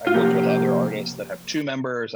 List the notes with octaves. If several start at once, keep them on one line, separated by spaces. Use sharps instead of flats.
F4
C3 F3 A#3 G4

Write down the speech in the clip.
I've worked with other artists that have two members.